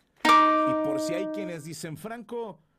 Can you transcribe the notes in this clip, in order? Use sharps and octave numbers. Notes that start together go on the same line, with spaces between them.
D#4 D6